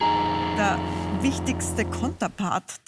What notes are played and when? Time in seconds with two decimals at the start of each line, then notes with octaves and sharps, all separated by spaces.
0.01 F2 D#4 G#4 A#5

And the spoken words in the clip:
der wichtigste Konterpart